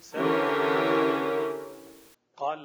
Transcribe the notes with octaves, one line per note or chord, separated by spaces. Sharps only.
D3 E3 C#4 G4 A#4